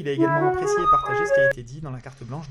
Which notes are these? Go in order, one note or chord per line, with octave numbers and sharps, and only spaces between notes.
E4
F#4
G#4
D#6
G#4
C#5